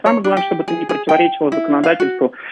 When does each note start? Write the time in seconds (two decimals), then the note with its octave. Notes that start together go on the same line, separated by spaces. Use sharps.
0.06 C#5
0.24 D4
0.37 G4
0.68 G#4
0.89 G#4
1.09 G5
1.52 E4
1.84 F5
2.00 F#4